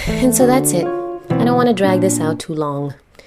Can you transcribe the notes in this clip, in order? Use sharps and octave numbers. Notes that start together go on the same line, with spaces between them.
E2 A3
D3 F#4
F4 C#5
D2 B2 E3 B3 C4
A#2 D4